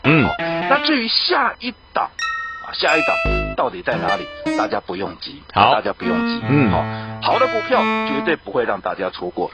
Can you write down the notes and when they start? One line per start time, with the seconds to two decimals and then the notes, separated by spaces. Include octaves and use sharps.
0.05 E4
0.19 F5
0.39 E3
0.62 F3
0.75 D4
2.19 E6 A#6
2.88 E5 D#7
3.25 G#1
3.92 E2
4.08 D5
4.46 D#4
6.01 A#3
6.42 A2
7.30 E4
7.74 A3